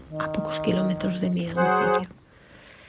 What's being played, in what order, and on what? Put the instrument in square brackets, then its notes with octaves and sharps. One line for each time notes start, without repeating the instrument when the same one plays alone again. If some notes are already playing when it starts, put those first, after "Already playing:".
[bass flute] D#3
[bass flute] F#3 [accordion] G#4 C5 F#5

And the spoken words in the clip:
a pocos kilómetros de mi domicilio.